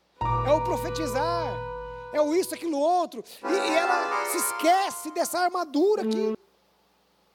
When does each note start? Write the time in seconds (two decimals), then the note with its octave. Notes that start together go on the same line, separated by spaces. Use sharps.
0.21 G#1 A#2 B4 A#5 D6
3.43 A3 C#4 E4 F4 G4 B4
3.67 F4 G4 F5 A5 E6
3.88 F4 G#4 B4 D5
4.11 G#4 F#5 A#5 C6 D6
4.29 F5 C6
5.97 A3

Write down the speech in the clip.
é o profetizar, é o isso, aquilo, outro, e, e ela se esquece dessa armadura aqui.